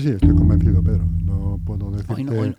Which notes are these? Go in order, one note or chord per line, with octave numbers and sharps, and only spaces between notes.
F#1 E2 D4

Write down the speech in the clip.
sí, estoy convencido, Pedro. No puedo decir hoy, no,